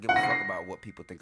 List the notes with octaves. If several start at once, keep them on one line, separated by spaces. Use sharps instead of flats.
F#5
A#6
C7
A#6